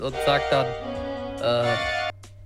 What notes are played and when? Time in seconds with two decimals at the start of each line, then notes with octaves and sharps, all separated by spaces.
0.10 G4 A#4 D#5 F5 F#5
0.81 B3 C#4
1.62 D#5 F5 F#5 C#6 D6 A6